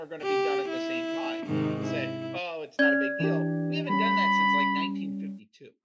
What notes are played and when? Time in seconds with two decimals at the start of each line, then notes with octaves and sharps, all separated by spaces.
0.22 G4
0.69 E4
1.46 G#2 C3 D#3
1.86 E4
2.79 C#4 D5 F6 G#6
3.19 E3 D4 G4
3.89 G3 C#4 B5